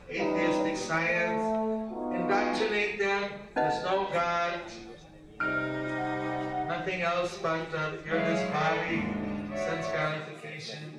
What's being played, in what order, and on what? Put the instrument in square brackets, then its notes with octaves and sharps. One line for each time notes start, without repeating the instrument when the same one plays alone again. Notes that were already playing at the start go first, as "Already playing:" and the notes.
[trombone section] G3 C#4 D#4 B4
A3
B3 D#4 F4 F#4
[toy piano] C#4 D#4 B4 D#5 F#5
[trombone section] C3 G3 [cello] D#4 [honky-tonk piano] F6 D7
[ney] F#5
[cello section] F#3 G#3 E4 G#4 C#5 F5
A4 B4 D5
D#2 G#2 D3 E3 G#3 D4
F#4 C#5 D5 E5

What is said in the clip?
atheistic science. Indoctrinate them. There's no God. Nothing else but uh, you're this body. Sense gratification